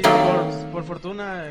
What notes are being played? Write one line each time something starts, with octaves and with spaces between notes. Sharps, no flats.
C3 D#3 F#3 A3 A#3